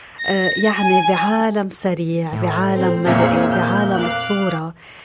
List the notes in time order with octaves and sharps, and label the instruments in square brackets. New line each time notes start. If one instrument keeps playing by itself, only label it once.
[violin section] A#6
G#5
[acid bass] A2
[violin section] C4
[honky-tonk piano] F1 A#2 E5 [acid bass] A#3 [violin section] C4 G#4 C#5
[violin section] G6
F5 D6 F#6